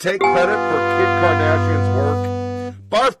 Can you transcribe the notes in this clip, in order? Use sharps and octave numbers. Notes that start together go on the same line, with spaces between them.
G2 B3 F4 G4 G#5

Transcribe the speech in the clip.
take credit for Kim Kardashian's work? Barf